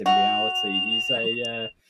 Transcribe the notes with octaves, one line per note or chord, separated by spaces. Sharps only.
F#4 F7